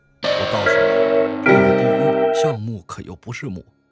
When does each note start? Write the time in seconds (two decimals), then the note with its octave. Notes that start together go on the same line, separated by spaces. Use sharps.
0.24 C4 D#4 D5
0.66 A#4 C#5 E5
1.46 C3 G3 A#4 E5 G5